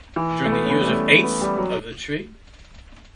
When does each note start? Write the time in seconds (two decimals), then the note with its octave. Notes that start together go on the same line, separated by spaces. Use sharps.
0.16 E3
0.45 A3
0.52 B3
0.65 C#4
0.70 B3
0.80 G3
0.87 A3
1.23 B3
1.41 G3
1.58 F#3